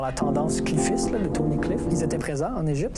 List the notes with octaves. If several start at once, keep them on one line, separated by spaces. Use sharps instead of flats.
F3 A3 C4 G4
C3
F3 A3 C4 G4
E2
D3 F3 A#3
E2
D3 F3 A#3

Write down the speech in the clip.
la tendance cliffiste de Tony Cliff, ils étaient présents en Égypte.